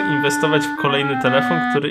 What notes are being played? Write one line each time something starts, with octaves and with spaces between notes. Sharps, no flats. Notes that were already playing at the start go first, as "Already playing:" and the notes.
Already playing: D4
D#4
B3
C#4
C4
B3